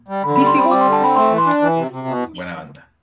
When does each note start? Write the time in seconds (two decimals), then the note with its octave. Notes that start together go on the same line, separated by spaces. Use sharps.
0.08 G3
0.24 D3 B5
0.36 B5
0.39 G3
0.47 C6
0.54 C4 B5
0.70 G3 D6
0.81 C6
0.85 D3
0.92 A5
1.00 C4 B5
1.16 A3 C6
1.30 E3
1.38 C6
1.46 D4
1.62 E3
1.76 C3
1.91 C3
2.08 B2